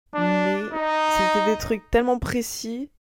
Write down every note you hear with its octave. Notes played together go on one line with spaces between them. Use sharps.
D4
D#4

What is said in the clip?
mais c'était des trucs tellement précis